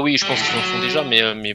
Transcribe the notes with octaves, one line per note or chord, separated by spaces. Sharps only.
G3
D3
A2
D3
F#3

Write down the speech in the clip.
oui, je pense qu'ils en font déjà, mais mais